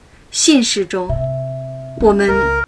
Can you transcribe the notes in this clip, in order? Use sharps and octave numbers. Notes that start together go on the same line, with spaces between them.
C3 E5
C#4
C#2 A#4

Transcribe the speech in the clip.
现实中，我们